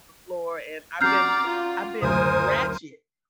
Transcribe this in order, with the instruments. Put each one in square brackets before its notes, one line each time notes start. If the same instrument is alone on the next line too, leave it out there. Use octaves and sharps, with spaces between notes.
[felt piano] C#4 F#4 [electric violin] D5 A#5 [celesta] F6 G6 C7
[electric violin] F4
[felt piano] F#1 D2 [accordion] A#4 C5 D#6 [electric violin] G#5